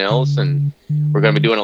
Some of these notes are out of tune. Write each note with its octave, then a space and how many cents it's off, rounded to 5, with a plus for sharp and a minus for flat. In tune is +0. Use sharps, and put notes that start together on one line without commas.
D3 -45
D3 +30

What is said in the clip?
else, and we're going to be doing a